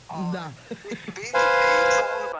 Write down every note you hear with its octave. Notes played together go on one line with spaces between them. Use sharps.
B4 C5 F5 G#5